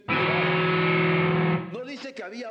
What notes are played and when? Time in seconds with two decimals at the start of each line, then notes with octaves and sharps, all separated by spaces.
0.10 E3 F#3